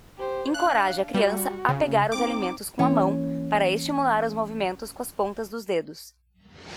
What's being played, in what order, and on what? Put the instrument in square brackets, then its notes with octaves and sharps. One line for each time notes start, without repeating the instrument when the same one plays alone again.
[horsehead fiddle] G4 C5
[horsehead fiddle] D4 F5 [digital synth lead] F#6
[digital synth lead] G3 [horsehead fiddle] F#4
[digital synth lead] C#3
[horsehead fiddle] C4 D#4 [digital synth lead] D6
[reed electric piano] E3 A#3 [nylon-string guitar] C#4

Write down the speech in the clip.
Encoraje a criança a pegar os alimentos com a mão para estimular os movimentos com as pontas dos dedos.